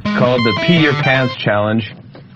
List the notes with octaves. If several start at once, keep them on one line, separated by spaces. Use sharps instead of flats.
G#3
B2
C6
E4
D3
G5
C5